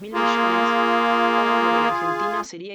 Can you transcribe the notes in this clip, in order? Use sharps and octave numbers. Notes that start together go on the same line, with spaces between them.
A#3 F4 G#4